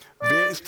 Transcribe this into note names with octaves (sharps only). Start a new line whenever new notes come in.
D5